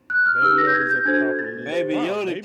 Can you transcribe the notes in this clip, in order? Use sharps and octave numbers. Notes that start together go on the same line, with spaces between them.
F#6
F6
D#4 G4 B4 E6
A#6
G6
G#6
G6
D4 F#4 A4 C5 G#6
A6
G4 C5